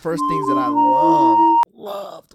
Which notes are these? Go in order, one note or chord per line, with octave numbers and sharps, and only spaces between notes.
D4
C6
G4
A#5
D4 C6
D4
A#5
C5
E4
E4
E4